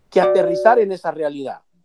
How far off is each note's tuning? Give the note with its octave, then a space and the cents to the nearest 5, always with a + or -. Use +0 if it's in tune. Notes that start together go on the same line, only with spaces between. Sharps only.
F#4 +0 D5 +0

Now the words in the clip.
aterrizar en esa realidad,